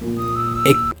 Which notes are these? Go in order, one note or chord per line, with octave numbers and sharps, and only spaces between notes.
A#2 F3 A#3
D#6
E6
E6